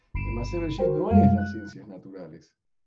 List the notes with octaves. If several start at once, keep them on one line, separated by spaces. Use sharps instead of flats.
G1 B5 C7 D7 E7
F#4 A#4 C5 G5
F#2 G3 G#3 F5
F#6